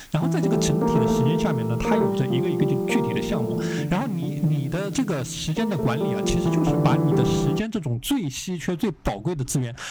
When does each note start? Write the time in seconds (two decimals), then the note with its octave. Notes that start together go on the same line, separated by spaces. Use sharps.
0.22 E3
0.43 G3
0.52 A3
0.81 A#3
0.95 A3
1.08 A#3
1.85 A#3
1.92 A3
2.00 G3
2.30 F3
2.60 G3
2.89 A#3
3.11 A#3
3.29 G3
3.34 A3
3.46 F3
3.56 E3
3.78 D3
4.00 C3
4.22 D3
4.45 E3
5.56 A#3
5.78 A3
6.00 G3
6.23 F3
6.45 E3
6.67 D3
6.90 E3
7.12 G3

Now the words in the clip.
然后在这个整体的时间下面呢，它有着一个一个就具体的项目。然后你你的这个时间的管理啊，其实就是把你的时间这种最稀缺、最宝贵的资源